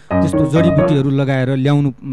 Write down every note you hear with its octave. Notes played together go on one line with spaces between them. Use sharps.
F#2 D#5
D#3 C#5
F#2 D#5
D#5
F3 C#5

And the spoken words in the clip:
त्यस्तो जडीबुट्टीहरू लगाएर ल्याउनु